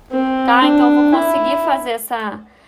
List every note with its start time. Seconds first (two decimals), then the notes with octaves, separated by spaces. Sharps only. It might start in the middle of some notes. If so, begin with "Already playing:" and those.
0.11 C4
0.61 D4
1.13 E4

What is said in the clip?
Tá? Então eu vou conseguir fazer essa